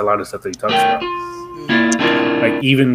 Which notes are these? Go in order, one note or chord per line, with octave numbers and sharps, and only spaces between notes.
A3 A#4 G5
F4
A#3 E4 F4 D5
A3 C4 D4 E4 F4 A#4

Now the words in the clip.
a lot of stuff that he talks about Mm. like even